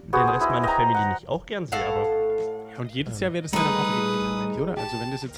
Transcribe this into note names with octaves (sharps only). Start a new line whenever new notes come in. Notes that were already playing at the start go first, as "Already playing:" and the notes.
B3 F#4 G#4 C5
G#4
E4 D#5
D#5 G5 A#5
F#5
A2 A4 F5 F#5
G3 A3 D#4 G#4 A4 B4 D#6
G4 A5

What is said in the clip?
den Rest meiner Family nicht auch gern sehe, aber Ja, und jedes Ähm. Jahr wäre das ja dann auch irgendwie langweilig, oder? Also wenn das jetzt